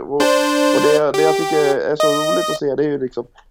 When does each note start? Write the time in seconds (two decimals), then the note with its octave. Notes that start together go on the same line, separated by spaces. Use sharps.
0.20 D4 C5
1.14 G4
2.00 D#5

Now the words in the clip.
Och, och det, det jag tycker är så roligt att se det är ju liksom